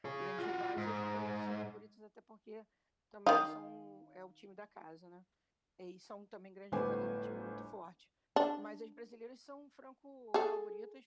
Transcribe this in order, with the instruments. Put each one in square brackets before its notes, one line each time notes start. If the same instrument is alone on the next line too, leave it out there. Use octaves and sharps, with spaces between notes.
[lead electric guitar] G#4 C#5
F4 F#4
G#2
[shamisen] D#3 D#4 [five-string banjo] F5
[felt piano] G1 A2 B3 C5 G#5 D6
[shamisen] D4
G#4 A4